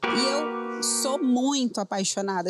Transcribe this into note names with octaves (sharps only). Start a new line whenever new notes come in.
A#3 F#4 G4 B4